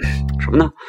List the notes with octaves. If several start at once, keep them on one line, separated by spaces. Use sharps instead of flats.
C#2